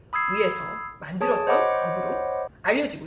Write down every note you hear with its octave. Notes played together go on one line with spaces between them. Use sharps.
B5 D#6 E6 G#6 C7
G#4 C#5 A5 D#6
C5 C#5 D#5 F#5 B5 D6